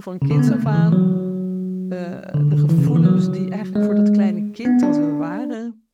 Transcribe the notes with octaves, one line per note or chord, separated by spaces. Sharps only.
C#3
D3
B3
A3
D3
E3
F#3
D3
D3
E3
C#3
D3
E3
F#3
G#3
B3
D4